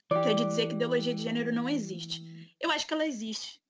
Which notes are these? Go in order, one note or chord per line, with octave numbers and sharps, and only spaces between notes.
E3 G4 D5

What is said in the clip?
que é de dizer que ideologia de gênero não existe. Eu acho que ela existe.